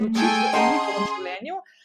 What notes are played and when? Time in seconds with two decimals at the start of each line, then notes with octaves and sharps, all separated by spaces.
0.15 G#3 A3 A4 G5 G#5
0.53 C#4 G#4 D#5 F#5 A5 A#5 C6